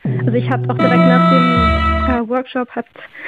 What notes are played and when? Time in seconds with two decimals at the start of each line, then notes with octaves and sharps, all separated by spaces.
0.05 B2
0.79 F3 E4
0.95 E4
1.56 D2